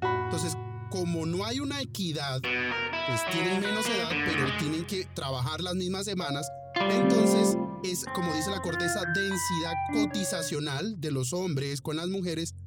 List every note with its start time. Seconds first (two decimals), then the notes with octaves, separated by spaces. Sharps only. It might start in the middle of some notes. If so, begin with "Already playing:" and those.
0.02 A2 F#4 B5
2.44 B2
2.72 A#4
2.93 E4
3.28 F#3
3.65 B4
3.86 A#3
4.11 D3
4.32 D2
4.46 G#3
6.20 C#5 F5
6.76 G3 F4
7.02 D#3 A3 C4
7.52 F4
8.07 C4
8.69 F4
9.03 G6
9.31 B5
9.66 G5
9.89 D4
10.11 C#5